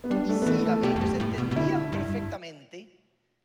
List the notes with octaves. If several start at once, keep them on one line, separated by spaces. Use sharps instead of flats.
B3
G3 D4
A3
B3
E3 A3
A3
B2 G4
E2
G2
A2
B2
B2
D3 E4
G2